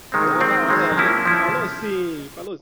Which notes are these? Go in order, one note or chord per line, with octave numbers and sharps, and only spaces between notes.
D#3 G#3 C4
D#3 G#3 C4
D#3 G#3 C4
F3 A#3 C#4 E4
F3 A#3 C#4 E4